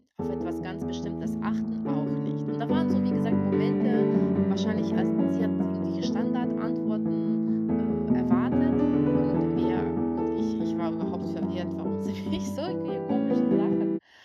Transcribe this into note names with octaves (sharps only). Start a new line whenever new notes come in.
E2 A4
E3
E3
E2
E3
A2
A2
A2
D3 C#4
D3
D3
D3
G2 B3
G2
D3
G2
D3 G3
D3
A3
D3 G3
A3
F#2
G2 G3
G2
A3
E3
A3
E3
F#2 C#4
F#2
F#2
E3
A2 B3
A3
B3
E3
E3 A3
E3
A2
E3
A2
A2
E2 A3
E2
B2
B2
E2 C#4
E2
D4
D3
B4
E2
E3 A4
E2
A4
E2
E2
E3 A4
A2
E3
A2
F#2 G4
E3
F#2
E3
G2 A4
G2
G2
G2
E3 B4
E3 G4
A2 C#4
E3 B3
E3 G3
E3